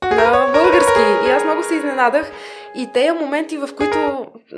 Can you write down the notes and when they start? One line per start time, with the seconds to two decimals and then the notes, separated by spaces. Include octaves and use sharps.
0.02 F#4
0.11 G#4
0.18 A#4
0.25 B4
0.33 C#5
0.54 A#4
0.64 B4
0.72 C#5
0.80 B4
0.87 A#4
0.96 G#4
1.25 G#4
3.80 G#4
3.92 A#4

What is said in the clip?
на български. И аз много се изненадах. И тези моменти, в които